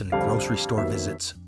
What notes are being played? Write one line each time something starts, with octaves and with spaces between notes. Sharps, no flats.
F2 D3 G3 C4 F5
D#2 D#3 F#3 B3 E5